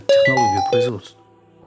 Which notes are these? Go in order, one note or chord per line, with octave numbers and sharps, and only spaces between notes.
C#5
B6
G#5
G5
B4